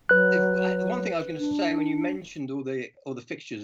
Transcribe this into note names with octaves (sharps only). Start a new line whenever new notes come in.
F#3 B4 F#6
D4